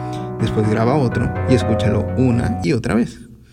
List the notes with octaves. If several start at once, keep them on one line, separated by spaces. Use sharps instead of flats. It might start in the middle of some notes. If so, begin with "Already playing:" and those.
Already playing: B1 B2
G3
B1
B1
G3
F#2 B4
F#2 C5
C5
A3 D#5
F#3
F#3
F#2